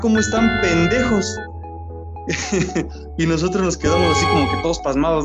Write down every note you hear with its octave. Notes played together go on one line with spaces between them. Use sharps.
G#2 F#6 A6
G#1 G#3 A3 F#4 F5
F#2 G#4 G5 C#6